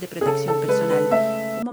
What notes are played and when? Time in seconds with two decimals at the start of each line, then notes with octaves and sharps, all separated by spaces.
0.21 G#4
0.26 C#3 A4
0.48 A4
0.68 G#3 B4
0.90 B4
1.11 A3 E5